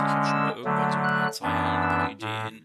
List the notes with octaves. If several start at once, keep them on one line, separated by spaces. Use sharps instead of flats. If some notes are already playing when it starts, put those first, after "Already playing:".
Already playing: D3 G#3 C#4
E6
D3 F#3 A3
F#6
F#2 E3 B3 D4
E6
A2